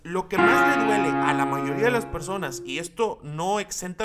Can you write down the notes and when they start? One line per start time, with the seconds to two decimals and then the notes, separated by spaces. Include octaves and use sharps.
0.38 C#3 F4